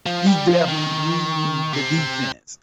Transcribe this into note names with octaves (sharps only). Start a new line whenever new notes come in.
F3
G3
F3
D#3
C3